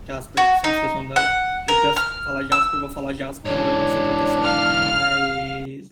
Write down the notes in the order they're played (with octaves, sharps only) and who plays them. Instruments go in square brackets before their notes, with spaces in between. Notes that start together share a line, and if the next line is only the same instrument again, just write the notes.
[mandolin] F#4
D#4
F#5
A#4
F6
E6
[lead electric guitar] G#2 E3 [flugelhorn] D4 [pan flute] C#5
[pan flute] F5 [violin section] F6